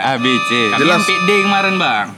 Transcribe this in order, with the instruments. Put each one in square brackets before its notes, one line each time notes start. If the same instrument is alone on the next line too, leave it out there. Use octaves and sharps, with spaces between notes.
[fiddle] D5 D#6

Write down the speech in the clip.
A B C. Kami Jelas. PD kemarin bang.